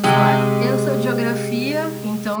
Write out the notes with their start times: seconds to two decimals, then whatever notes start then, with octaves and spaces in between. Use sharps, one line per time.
0.03 C3 G#3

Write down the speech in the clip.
usuário. Eu sou de geografia, então